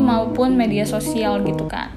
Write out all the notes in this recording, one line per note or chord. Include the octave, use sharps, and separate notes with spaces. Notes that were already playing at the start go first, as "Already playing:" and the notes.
Already playing: A2
B3
D#4
F#3
D3
B3
D#4
B3
D#3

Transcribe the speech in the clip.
maupun media sosial gitu kan.